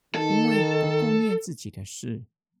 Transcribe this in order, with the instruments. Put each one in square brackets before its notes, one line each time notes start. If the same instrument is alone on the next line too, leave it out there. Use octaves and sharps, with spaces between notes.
[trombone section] D#3 [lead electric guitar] A4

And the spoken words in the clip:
因为不顾念自己的事，